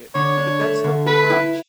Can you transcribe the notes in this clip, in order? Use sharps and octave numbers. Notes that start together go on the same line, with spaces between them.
D3 C#5
D4
A3
D3
A4 B4
E4